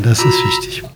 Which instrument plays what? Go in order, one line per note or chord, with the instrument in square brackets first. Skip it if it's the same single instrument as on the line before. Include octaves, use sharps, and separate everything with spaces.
[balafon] F4 F#4 [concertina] A#5 B5 E6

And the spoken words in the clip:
Das ist wichtig.